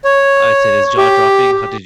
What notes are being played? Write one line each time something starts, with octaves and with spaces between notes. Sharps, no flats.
C#5
G4